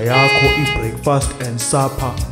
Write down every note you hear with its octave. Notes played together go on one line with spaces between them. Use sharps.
G#4